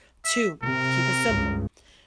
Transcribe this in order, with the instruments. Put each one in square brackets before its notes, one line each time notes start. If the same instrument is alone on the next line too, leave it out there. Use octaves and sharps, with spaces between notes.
[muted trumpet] E5
[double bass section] C3 [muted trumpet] A#4
[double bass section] C#2 G2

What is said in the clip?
Two, Keep it simple.